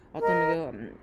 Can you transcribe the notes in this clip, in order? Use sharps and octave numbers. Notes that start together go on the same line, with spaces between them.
A#4 D#5